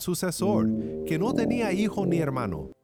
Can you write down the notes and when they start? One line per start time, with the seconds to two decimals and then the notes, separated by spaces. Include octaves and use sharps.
0.39 A2
0.73 D#2
1.22 E1
1.60 C2
1.96 F#1
2.28 C2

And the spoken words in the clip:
sucesor, que no tenía hijo ni hermano.